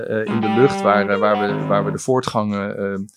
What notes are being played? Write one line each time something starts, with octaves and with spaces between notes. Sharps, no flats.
G#3 F4
G3 G5
A#4
C5 F#5
D#3 C4